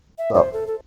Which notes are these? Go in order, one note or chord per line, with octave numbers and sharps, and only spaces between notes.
E5
C5
A4
A4